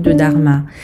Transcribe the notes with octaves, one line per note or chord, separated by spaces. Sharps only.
D4